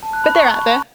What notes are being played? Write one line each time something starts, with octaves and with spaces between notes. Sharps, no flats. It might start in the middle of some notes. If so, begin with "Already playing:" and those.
A5
F#6
B5
C#6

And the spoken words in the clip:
but they're out there.